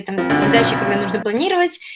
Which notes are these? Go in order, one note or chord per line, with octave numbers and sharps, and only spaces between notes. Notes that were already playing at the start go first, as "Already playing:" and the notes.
F2 F3
D2 D3
C#2 C#3
B1 B2